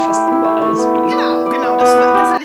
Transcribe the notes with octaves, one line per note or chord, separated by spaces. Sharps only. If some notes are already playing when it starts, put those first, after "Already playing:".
Already playing: E4 G4
A3
E4
A3
A3
B3
B4
D5
E4
D5
B3
B3
B4
G4